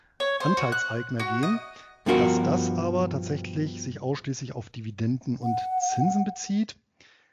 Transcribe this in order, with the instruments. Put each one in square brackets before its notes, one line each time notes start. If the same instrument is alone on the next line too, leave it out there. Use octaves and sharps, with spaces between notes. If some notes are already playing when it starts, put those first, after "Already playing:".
[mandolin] C#5
C5
F#4
F#6
F#4
D#5
[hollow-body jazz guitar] G2 B2 F3 F#4 A#4 F#5
[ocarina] F#5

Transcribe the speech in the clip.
Anteilseigner gehen, dass das aber tatsächlich sich ausschließlich auf Dividenden und Zinsen bezieht.